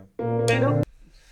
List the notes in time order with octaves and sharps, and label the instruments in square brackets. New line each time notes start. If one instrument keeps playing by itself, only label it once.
[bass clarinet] A#2 [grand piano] A#3
[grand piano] A#3
C4
D3 D4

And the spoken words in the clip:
Pero